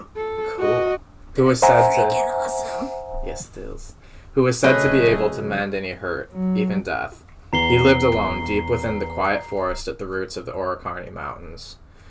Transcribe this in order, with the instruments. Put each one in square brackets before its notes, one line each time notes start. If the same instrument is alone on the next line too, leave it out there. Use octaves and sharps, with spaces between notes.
[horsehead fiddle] A4
F#4 D#5
[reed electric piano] C5 E5 F#5 G#5 A#5
[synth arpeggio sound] C#3 F#3 [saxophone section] A3 G#4 [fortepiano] C#4 [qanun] B4 D#5
[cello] F#3
[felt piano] E2 [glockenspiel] A#5 C7 G7